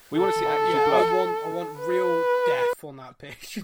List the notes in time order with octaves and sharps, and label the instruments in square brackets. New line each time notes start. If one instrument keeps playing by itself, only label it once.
[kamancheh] A4
B4